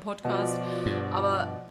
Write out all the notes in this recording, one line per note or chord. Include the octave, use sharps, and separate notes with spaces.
B2 F3 F#4 D5
G2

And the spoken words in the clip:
Podcast. Aber